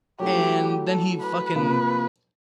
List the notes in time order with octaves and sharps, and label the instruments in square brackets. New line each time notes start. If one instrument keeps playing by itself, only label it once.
[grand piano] F#3 A3 C#4 E4 [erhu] G4
[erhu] A4
B4
[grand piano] C3 F3 A#3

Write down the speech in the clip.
and then he fucking